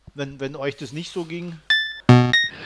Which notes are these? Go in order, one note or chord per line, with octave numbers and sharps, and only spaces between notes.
A6
B2
A#6